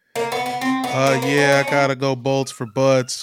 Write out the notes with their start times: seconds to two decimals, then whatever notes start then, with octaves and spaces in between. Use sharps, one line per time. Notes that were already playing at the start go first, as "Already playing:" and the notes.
0.16 A#3
0.32 B3
0.46 B3
0.61 C4
0.84 B3
1.07 A#3
1.22 B3
1.37 C#4
1.52 C#4
1.68 D4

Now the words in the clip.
Uh, yeah, I gotta go bolts for butts.